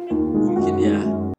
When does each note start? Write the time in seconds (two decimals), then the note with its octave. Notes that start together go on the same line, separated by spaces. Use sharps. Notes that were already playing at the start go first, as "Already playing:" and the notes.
Already playing: F4
0.10 D#2
0.34 D#3 G#3
0.48 F4
0.56 F#2 F#4
0.79 D#3 G#3
1.02 F#2